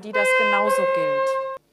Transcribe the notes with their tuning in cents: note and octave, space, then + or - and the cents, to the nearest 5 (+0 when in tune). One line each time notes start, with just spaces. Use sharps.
C5 -25
C5 +30